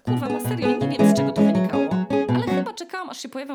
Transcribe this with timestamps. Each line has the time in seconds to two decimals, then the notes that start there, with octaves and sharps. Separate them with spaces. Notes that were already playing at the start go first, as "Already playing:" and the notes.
0.07 B2
0.25 B3 G#4
0.44 B2
0.62 B3 G#4
0.81 C#3
0.99 E3 G#3 C#4 G#4
1.17 C#3
1.36 E3 G#3 C#4 G#4
1.55 F#3
1.73 C#4 G#4
1.91 F#3
2.10 C#4 G#4
2.29 B2
2.47 F#3 C#4 F#4